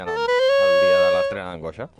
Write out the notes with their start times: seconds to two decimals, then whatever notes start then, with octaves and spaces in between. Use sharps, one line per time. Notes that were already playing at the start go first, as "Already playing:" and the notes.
0.06 A4
0.17 A#4
0.28 B4
0.39 C5
0.50 C#5